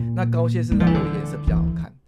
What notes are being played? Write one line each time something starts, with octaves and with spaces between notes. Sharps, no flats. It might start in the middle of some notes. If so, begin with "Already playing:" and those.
Already playing: A#2
G3
F3
E3
D3
E3